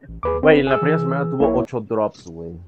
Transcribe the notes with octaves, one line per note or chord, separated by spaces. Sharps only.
A1
D#2 G#4 B4 D6
G1 C4 B4
G#4 E6
E3
A#1 A#3 E4 C#5